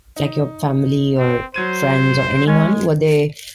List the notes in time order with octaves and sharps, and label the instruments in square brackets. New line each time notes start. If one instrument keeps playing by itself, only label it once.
[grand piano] D#4
[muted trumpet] C4
[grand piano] F#3 G#6 D#7 [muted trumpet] C5
[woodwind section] G#3 [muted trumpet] C#4 [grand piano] G#6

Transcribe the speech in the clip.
like your family or friends or anyone? Were they